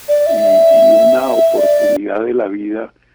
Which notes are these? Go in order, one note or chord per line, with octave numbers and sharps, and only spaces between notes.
D5
E5
D5